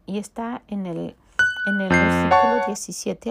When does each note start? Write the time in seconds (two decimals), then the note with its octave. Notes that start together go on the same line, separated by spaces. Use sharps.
1.39 F#6
1.90 F2 G6 C7
2.31 C#5 F#5 A5 C#6